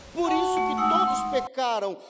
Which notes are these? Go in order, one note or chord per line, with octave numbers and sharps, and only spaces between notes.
F#4 F#5 A5 C#6
A3
G#3 D#4 F#5 D#6 E6
C6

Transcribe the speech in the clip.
por isso que todos pecaram.